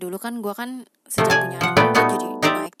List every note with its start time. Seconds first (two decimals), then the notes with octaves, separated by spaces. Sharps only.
1.18 C3 F3 A3
1.30 D5 G#5 A5
1.61 F3 F#5
1.77 A#2 A3 B3 B4 D5 G5
1.95 G3 A3 B3 D#4 F#4
2.42 D#4 G4 C5 D5 E5